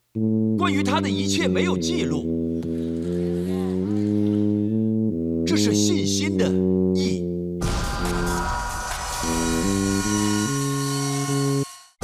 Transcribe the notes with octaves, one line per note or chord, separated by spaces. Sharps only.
A2
G2
F#2
E2
E2
E2
F2
F#2
G#2
A2
E2
G#2
G2
F#2
F2
F2
E2
G2
G#2
C#3
C#3